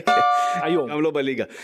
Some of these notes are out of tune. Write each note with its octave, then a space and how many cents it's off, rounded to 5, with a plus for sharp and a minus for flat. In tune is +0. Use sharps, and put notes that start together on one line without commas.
D5 +0 F5 +45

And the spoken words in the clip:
כן. היום. גם לא בליגה.